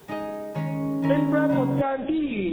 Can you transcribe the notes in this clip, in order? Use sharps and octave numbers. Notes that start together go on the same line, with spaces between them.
G#3 D#4 G#4 D#5
D#3 G#3 C#4 G#4 C#5
D#3 G#3 C#4 E4 A#4
C#3 F#3 A#3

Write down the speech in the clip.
เป็นปรากฏการณ์ที่